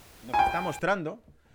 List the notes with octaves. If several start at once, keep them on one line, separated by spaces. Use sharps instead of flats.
G#5
G5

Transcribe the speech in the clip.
nos está mostrando